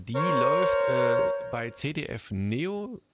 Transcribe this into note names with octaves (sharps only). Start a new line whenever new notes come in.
A#4 C5 C#5